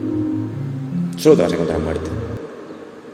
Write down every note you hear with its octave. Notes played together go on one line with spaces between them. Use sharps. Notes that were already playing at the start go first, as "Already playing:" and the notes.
Already playing: A2 F3 C4 D#4 F4
A2
C#3
F3
F3 B3
E2
A2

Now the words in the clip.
Solo te vas a encontrar muerte.